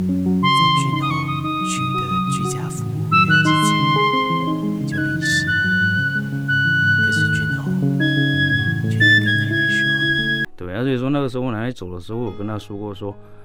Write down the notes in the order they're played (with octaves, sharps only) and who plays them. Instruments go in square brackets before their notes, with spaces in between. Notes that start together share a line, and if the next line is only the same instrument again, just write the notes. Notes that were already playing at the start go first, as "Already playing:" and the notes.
Already playing: [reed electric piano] F#2 F#3
C#4
F#3
[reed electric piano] C#3 [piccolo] C6
[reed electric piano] E3
C#3
[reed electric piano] D#4 [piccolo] C6
[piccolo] D#6
[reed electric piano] E3 [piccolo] C#6
[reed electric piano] F#2 [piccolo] D#6
[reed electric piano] D#4 [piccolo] D#6
[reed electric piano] F#3
C3
F#4
F#3
C#3
F#4
E3
A2
D#3
[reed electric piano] F#3 [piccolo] E6
[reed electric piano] D#3 [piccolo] F#6
[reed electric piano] D#4 [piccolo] C6
[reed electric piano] G#3
C#3
G#4
C4
E3
D#4
G#3
C#3
[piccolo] G#6
[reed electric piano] D#4 [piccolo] F#6
[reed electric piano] E3
[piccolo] A6
[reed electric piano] F#2
[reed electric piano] G#2 [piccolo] F#6
[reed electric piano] F#3
G#2
C#3
G#3
C#3
[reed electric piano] G#2 [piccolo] F#6
[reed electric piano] E3
G#2
A3
D#3
E2
C#3
F#3
C#3
[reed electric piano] D#4 [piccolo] G#6
[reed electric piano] C#3
F#2
A2
E3
A2
[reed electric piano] D#4 [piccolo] A6
[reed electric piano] G#3
[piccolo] G#6
[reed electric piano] C#3
[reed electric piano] E4 [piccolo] G#6
[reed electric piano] G#3
C#3
E4
A3